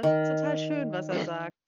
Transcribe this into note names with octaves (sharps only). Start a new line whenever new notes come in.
D#3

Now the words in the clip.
äh, total schön, was er sagt.